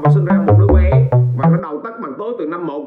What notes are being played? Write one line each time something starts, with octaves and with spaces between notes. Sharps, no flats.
D3
G3
G#2
D2
C3
B2
E3